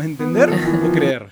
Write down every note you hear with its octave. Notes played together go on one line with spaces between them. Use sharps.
B3
F3
D#3
E3
F3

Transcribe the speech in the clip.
¿Entender o creer?